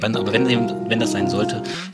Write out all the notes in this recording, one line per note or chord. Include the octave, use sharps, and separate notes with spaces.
C2 F#4 A#4
C3 F#4 A#4
C2 F4
F3
C2 D#4
C3 F4
C2 F4